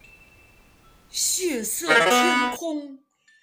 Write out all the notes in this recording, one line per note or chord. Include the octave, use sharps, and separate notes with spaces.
D#3
A#3
E3
F#3
B3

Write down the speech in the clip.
血色天空。